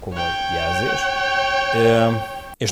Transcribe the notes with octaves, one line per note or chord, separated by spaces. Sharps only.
C#5 G5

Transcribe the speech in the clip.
komoly jelzés, és